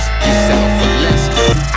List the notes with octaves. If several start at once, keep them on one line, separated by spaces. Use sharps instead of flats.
A#2 G#3 D#4
G3 C4 F4
A#3 F4 A#4 D5 F5